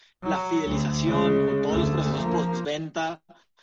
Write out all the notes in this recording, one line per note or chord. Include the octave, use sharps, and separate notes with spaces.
F#3
D2
C#3 G#3
D2 A3
F3 A#3